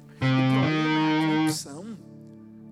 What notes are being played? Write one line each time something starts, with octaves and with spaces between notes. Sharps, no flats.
C3
D#3